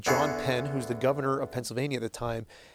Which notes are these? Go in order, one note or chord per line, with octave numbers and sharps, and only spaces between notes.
E2 D3 B3 G#4 C#6